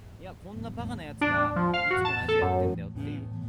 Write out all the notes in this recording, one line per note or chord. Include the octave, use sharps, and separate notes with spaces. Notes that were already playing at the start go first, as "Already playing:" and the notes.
D4
F3
F5
F#4
A5
A4
F#2